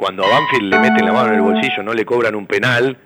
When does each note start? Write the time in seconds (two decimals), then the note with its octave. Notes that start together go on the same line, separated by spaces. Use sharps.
0.23 B5 C6 A#6
0.72 A3 F#5